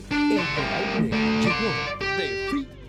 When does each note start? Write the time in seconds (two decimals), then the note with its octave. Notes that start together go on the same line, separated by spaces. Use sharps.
0.11 D4
0.36 D5 C6
0.57 G3 A#4
1.12 A3 D5
1.47 D5 C6
2.01 G4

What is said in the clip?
en el aire llegó de fin